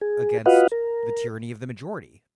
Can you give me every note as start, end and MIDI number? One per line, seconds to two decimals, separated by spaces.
0.01 0.38 68
0.46 0.67 65
0.46 0.67 66
0.46 0.67 71
0.46 0.67 75
0.46 0.67 77
0.46 0.67 78
0.72 1.28 70